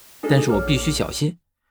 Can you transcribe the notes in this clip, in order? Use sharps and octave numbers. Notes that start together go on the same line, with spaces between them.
G#3 D4 D#4 F4 G#4 A4
A#1 C#5 D6 F6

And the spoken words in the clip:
但是我必须小心。